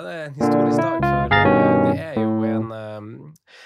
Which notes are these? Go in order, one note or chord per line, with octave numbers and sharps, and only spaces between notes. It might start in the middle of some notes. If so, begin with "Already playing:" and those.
A#2 D3
E4
C#2 F4
G1 G#4 F5 A#5 A6
G2 B2 D#3 C#4
A2